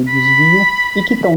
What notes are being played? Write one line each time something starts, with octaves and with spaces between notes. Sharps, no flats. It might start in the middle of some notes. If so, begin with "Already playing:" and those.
B5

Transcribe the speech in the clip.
o desvio e que estão